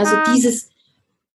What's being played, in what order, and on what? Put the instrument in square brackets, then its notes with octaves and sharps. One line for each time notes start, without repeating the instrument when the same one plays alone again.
[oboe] D#4